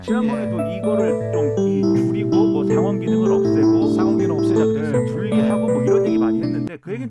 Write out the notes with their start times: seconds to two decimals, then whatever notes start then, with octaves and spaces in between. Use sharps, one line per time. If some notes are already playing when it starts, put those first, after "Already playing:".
0.08 A3 B4
0.33 D5
0.46 A2
0.59 E5
0.83 A3 D5
0.99 A4
1.08 B4
1.21 A2
1.33 A4
1.57 G3 G4
1.83 E4
1.95 B2
2.32 G3 E4
2.70 B2 A4
3.07 A3 A4
3.26 G4
3.45 A2 E4
3.63 E4
3.82 A3 D4
4.00 E4
4.19 A2 G4
4.38 E4
4.56 A3 A4
4.93 B2 B4
5.32 A3 D5
5.50 D5
5.68 B2 B4
5.87 G4
6.06 A3 E4
6.43 B2 D4